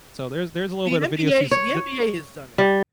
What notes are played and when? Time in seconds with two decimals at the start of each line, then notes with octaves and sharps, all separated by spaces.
1.51 C#5
2.58 G3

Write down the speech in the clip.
so there's there's a little the bit of NBA, videos. the NBA has done it,